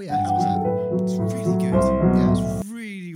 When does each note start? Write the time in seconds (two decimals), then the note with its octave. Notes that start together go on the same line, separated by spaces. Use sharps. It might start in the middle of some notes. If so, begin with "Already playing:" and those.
0.09 G2 F#5
0.17 G5
0.26 F#5
0.37 D#3 F#3 G5
0.55 A4
0.64 A2 B4
0.91 F#3
1.19 A2
1.45 F#3
1.72 C2 C5
2.00 B2 F#3
2.26 A2